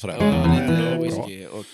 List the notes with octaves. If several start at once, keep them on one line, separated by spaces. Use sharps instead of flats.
G#3
E2
E2
G3
E3